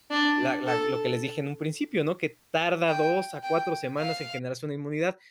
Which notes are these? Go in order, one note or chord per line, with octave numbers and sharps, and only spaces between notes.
D4
A4
G5
G5
F5